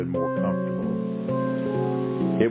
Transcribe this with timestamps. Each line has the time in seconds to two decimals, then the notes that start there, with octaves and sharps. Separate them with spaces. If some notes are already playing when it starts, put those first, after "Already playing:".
Already playing: C3
0.14 C5
0.37 F#3 C#5
0.83 A3
1.28 C3 C5
1.66 G#4
1.75 C3 F#4
2.20 F#3 E4